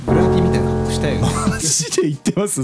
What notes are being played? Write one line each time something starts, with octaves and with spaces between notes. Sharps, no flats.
F1 F#4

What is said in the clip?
ブラピみたいな格好したいよね。マジで言ってます？